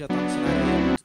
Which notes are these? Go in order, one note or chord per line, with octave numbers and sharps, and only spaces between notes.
F#3 B3 D4
B3 D4
D2 C4 E4
D4 F#4